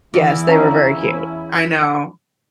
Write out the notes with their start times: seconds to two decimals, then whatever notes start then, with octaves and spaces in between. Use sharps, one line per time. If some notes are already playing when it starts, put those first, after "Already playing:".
0.14 E2 E4
0.47 C#4 F5 A5 A#5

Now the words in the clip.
Yes, they were very cute. I know.